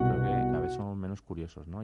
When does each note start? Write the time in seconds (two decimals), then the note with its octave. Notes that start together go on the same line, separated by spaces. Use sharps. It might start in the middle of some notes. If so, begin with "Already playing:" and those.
Already playing: C2 B2 F#4 F#5